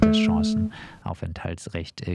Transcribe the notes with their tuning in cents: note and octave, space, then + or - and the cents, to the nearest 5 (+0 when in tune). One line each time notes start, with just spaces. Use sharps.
A3 -20